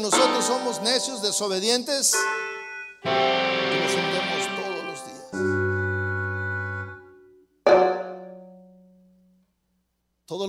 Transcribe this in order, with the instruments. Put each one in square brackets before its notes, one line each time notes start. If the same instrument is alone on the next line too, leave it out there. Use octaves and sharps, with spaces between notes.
[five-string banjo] G3 B3 D#4 F4 A4
[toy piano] G4 D#5 C#6 [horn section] A4 [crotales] F#6 B6 D#7
[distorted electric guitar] G3 F#4 [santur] A3 C4 A4 [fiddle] G4
[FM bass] G2 [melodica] C#4 B4 [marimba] D4 F#4
[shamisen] F#3 F4 D5